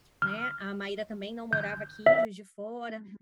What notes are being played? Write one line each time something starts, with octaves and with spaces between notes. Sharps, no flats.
F6
G6
E5